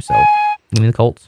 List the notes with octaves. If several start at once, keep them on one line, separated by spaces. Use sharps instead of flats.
G#5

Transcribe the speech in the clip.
So give me the Colts.